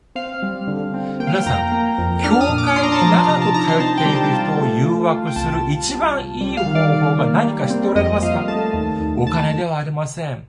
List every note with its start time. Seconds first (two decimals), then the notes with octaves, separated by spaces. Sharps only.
0.15 C4 F5
0.43 G3
0.67 D3
0.94 C4
1.20 A#3 G5
1.27 F5
1.35 G5
1.46 F2 A#5
1.72 A#3
1.98 F2
2.24 D4 F6
2.41 D#6
2.49 A#2
2.58 D6
2.76 D4 C6
2.83 A#5
2.92 A5
2.99 F3 A#5
3.28 C3 A#5
3.42 A5
3.54 D#4 A#5
3.68 C6
3.80 C4 A5
3.98 G5
4.06 G3
4.15 A5
4.32 F4 A5
4.58 A3
4.85 F4
5.10 F4
5.27 G5
5.36 C2 A5
5.62 C2
5.89 C2
6.15 C2
6.41 G3
6.57 F5
6.66 D#3
6.75 D5
6.92 D#3
7.19 A#3
7.44 G3
7.70 C4
7.96 F2 D#5
8.23 F2 F5
8.48 A3 A5
8.74 D#2
9.00 D#2
9.26 D#2 A5